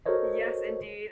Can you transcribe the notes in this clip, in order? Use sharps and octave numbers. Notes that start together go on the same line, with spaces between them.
F#4 A4 A#4 C5 C#5 D#5